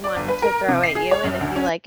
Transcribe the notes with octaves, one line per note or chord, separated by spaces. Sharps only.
D5
G1
B4
A#4
C3
C7
G#4
C#5
F#2
D2
C#4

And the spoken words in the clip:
one to throw at you. And if you like